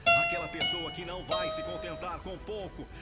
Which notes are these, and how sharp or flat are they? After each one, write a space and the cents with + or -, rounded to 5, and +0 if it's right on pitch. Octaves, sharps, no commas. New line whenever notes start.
F5 -35
F#5 -20
D#5 +25